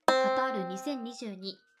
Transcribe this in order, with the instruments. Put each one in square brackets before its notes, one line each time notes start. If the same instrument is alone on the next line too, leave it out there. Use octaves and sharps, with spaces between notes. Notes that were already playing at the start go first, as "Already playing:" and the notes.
[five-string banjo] C4